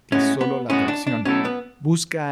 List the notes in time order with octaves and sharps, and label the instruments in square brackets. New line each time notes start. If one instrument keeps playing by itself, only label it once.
[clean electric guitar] A2 G#3 B3 F#4 [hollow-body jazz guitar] C#4
[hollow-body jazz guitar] B3
[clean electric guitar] A2 G#3 B3 F#4 [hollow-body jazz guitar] C#4
[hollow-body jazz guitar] D4
D4
[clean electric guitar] B2 F#3 A3 E4 A4 [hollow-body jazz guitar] C#4
[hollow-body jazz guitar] B3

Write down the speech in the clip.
que solo la atracción. Busca